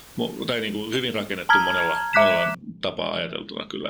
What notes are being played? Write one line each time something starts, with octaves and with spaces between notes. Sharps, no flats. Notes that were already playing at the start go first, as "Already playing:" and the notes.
A5 A#5 F6 G#6
E5 D6 F#6 B6 E7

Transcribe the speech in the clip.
tai niin kuin hyvin rakennettu monella, monella tapaa ajateltuna kyllä.